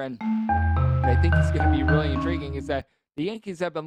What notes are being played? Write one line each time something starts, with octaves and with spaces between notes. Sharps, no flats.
A3
E2
C3
E2
D#3
D#2
D#3
C#4